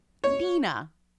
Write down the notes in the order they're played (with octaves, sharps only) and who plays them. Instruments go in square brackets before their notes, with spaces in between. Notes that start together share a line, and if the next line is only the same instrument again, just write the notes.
[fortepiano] C#5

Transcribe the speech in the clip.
Nina.